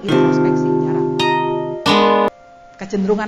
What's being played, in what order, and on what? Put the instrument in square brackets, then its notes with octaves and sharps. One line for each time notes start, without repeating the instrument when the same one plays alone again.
[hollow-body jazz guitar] C3 D#3 [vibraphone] F4 G4 A5
[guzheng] D#5 A#5
[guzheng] G#3 B3 D4 [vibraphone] A#4 C6